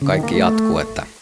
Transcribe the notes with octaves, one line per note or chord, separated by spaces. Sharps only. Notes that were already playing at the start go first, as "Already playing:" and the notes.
C#3
D#3
A#3
A3
A3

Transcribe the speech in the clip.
kaikki jatkuu, että